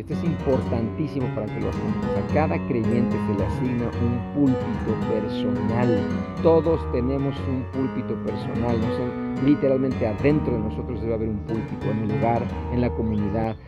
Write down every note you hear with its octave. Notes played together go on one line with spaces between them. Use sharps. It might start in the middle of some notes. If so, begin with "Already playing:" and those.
F#2 F#3
F#2 F#3
D#2 D#3
F#2 F#3
F#2 F#3
C#3
C#3
D#2 D#3
G#2 G#3
G#2 G#3
B2 B3
G#2 G#3
F#2 F#3
G#2 G#3
G#2 G#3
D#2 D#3
C#3
C#3
D#2 D#3
F#2 F#3
B2 B3
G#2 G#3
D#2 D#3
G#2 G#3
B2 B3
G#2 G#3
G#2 G#3
B2 B3
G#2 G#3
F#2 F#3
F#2 F#3
D#2 D#3
C#3
F#2 F#3
G#2 G#3
B2
C#3
D#2 D#3
F#2 F#3
B2 B3
G#2 G#3
F#2 F#3
D#2 D#3
D#3
C#3
B2
C#3
C#3
G#2 G#3
F#2 F#3
D#2 D#3
D#2 D#3